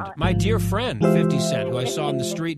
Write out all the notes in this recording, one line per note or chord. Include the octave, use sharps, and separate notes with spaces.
A1 G#2 F3
E3 G#3 F4 G4 C5 E5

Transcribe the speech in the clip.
uh, my dear friend, 50 Cent, who I saw in the street